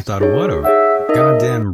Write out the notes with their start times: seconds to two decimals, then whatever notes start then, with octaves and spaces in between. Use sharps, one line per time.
0.20 D#4 G#4 C#5
0.65 G#4 C#5 E5 F#5
1.09 D#4 A#4 D#5 E5